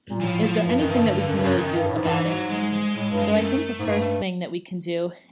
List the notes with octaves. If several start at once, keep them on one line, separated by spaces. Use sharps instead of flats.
A#2
A2 F3
F3
G2
F#2 D#3
G2 D#3
G2 D3
G2 D3
F#2
G2 C#3
F#2
F#2 D#3
G2
A2
G#2
G2 E3
G#2
F#3
G#3
G#3
A2 G#3
G2
G#3
F#2
A3
G#2
G2